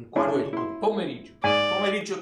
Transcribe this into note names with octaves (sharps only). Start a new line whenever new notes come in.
C#4 D4 E4 G#4
E4 C6
G#2 D5 G#5